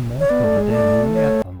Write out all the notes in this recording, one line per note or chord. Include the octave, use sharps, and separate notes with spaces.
C#5
B3 D5
A3
G#3
A3 D5
C#5